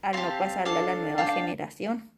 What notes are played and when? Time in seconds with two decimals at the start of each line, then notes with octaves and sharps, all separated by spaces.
0.13 C4 G4 F5 A5
0.65 D4 A4 F5 A5
1.18 D4 G4 F5 A5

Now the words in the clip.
al no pasarla a la nueva generación.